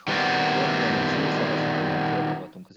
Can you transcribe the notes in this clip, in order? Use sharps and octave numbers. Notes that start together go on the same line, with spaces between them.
D#3 G3 B3 C4 F#4